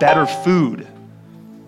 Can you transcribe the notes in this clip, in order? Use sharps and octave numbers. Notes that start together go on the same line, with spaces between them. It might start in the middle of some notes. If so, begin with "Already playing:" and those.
G4 C#5 G5 A#5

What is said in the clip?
better food.